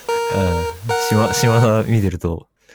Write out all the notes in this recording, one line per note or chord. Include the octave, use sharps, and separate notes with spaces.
A#4
A#4 F#5